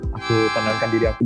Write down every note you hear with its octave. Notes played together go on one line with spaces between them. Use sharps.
G5 G#5 C6 D6 E6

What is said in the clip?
aku tenangkan diri aku